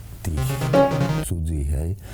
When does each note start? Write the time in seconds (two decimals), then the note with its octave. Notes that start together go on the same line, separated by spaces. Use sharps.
0.37 C3
0.50 C#3
0.61 C3 D#3
0.73 C#3 F3 C#4
0.91 C3 D#3
1.01 C#3 F3
1.09 D#3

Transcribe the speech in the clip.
tých cudzích, hej.